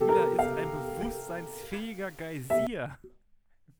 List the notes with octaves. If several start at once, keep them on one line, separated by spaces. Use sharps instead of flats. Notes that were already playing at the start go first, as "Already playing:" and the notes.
Already playing: G4 A4
A#4
F5
E5